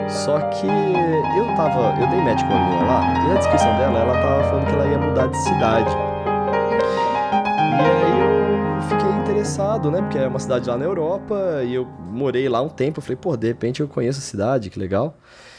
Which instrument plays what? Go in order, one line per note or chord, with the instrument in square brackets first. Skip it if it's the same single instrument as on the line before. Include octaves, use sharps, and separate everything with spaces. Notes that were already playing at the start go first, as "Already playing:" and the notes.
Already playing: [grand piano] G2 D#3 G3 G#4 A#4 D5
D4
D4 F5
D#3 G#5
F2 G#5
A#5
F2 G#5
A#5
G3 G#5
F5
D3
G5
F2 G#5
A#5
F2
G5
G5
F2 G#5
A#5
F2
A#5
G#5
F1
A#5
F2 D5
D#5
F5
G#3 G5
G#3
F1 D#5
F1 D5
G#3 A#4
A#4
F2
A#4
D3 C5
A#5
G3 G#5
G5
D4 G#4
C5
D4
G3 G#4
C5
D4 A#4
A#4
D4 C5
A#5
D4
G#5
G#3 G5
G#5
D#3 G5
F5
C5
F2 A#4
G#4
F2
A#4
G#3
D#3
G#3 G#4
F2
D3
C4
G#3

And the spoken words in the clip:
Só que eu tava, eu dei match com uma menina lá, e na descrição dela, ela tava falando que ela ia mudar de cidade. E aí eu fiquei interessado, né? Porque é uma cidade lá na Europa e eu morei lá um tempo. Eu falei, pô, de repente eu conheço a cidade, que legal.